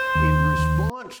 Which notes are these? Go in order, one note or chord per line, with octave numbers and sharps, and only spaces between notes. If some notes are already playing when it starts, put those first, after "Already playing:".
Already playing: C5
D#2
D#2